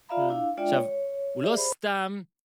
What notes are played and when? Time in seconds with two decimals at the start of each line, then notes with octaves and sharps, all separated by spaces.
0.09 F4 D5 E5 F5 A#5 B5
0.29 D4 E4 F5
0.57 G#3 D4 F4 D5 E5 G5
0.73 C#5
1.43 G4 G#4 D5 E5
1.56 C5 B5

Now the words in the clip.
כן. עכשיו, הוא לא סתם,